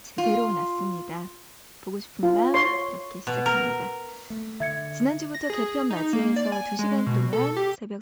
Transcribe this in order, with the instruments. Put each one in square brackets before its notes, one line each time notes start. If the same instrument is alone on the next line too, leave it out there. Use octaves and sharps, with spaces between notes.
[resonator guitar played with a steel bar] F4
[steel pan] F4
C#5 C6
[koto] B2
A#4
[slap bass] A3
[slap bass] D3 [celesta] E5 G#6 C#7
[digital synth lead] A#6
G#4
D#4
A#3
D5
G#5
G#3
B2
A4
G4